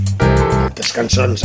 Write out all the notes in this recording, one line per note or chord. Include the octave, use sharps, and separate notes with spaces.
F2 C3 E3 G4 A#4
A4 C5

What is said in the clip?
Tantes cançons.